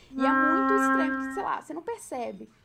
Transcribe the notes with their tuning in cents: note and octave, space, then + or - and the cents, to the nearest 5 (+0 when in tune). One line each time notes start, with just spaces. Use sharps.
C4 +35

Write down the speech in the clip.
E é muito estranho, porque, sei lá, você não percebe.